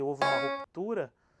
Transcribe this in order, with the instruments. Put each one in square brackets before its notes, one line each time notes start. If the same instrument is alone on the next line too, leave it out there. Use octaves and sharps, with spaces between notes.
[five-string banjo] C#4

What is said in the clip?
houve uma ruptura,